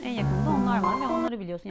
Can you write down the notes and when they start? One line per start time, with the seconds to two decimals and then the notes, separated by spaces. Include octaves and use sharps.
0.17 C#2
0.48 G3
0.84 C6
1.09 E4